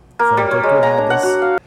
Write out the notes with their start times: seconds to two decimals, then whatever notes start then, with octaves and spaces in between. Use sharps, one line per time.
0.19 A#3
0.37 G3
0.51 C#5
0.63 G#3
0.83 A#5
0.98 D4
1.10 F#5
1.23 F#4
1.42 F5